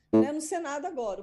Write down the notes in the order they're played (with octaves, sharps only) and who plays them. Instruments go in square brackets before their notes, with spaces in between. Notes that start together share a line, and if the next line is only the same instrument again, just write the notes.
[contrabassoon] A2